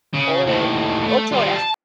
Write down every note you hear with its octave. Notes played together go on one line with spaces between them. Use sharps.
C#3
D#2 A2
A3
G3 F4
A5